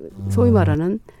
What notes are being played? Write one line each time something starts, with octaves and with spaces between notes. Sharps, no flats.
G2